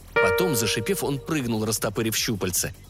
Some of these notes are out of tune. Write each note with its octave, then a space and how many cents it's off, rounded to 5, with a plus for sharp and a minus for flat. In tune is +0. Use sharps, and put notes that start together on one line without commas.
A#4 +0 D5 +0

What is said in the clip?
Потом, зашипев, он прыгнул, растопырив щупальца.